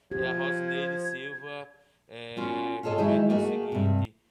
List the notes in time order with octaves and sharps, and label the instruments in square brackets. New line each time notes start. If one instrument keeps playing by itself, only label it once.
[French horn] F3 [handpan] G4 [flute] G#6
[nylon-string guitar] B3 C#4 F4 F#4
F4 G#4 A4 C#5 D#5
D#3 F#3 G#3 D#4 E4
A3 A#3 F#4 G#4
G2 C3